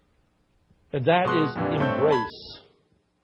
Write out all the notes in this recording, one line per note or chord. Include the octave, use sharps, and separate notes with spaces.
B2 G#3 C6 F#6
F2 A#2 D3 E3 G3
G2 A3 C4 C#5 E6 G6
A5 B5 G#6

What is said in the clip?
And that is embrace